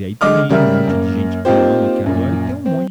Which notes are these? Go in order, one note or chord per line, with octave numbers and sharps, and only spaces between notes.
D3 G#3 D#5 D6 F6
C#3 G3 A#4 E5
F#2 A#3
A#3 C4 D#4 F4 G4 C5
F#2 A#2
C4